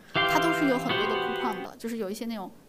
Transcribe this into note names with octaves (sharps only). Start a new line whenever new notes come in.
E3 G4 F5 G5 C6
B3 F#4 G4 C5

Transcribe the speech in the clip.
它都是有很多的 coupon 的，就是有一些那种